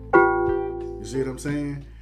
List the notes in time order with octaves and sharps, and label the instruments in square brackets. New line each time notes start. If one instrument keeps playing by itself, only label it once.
[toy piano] F4 G4 B4 G5